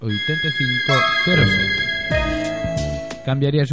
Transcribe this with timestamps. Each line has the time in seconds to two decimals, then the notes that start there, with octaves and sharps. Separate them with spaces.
0.10 G#6 C7
0.89 E5 C#6 D#6
1.33 G#1 G2
2.11 D#4 D#5